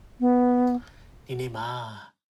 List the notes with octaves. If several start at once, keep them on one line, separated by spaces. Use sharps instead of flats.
B3